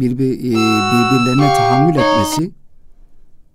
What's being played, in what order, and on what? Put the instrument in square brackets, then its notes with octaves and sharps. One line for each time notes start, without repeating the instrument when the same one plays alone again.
[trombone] F#4 [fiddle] E6
[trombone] G4 [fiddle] F5 C#6
[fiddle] D#4 [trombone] C#5